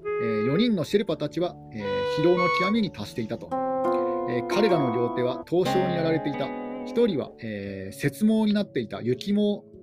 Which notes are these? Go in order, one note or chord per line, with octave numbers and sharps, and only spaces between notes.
G#4
B4
C#6
C4
B3 F4
F4 A#5 C#6
B3 E4 C#6
C#2 G#3 C4 C#4
B3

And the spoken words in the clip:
え4人のシェルパたちは、え疲労の極みに達していたと。え彼らの両手は凍傷にやられていた。1人は、えー、雪毛になっていた雪毛、